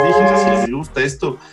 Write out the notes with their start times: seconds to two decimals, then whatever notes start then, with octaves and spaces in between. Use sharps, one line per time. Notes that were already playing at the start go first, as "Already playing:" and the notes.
Already playing: G#4 C#5 F5 C6
0.16 G3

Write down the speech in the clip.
dije, o sea, si les gusta esto,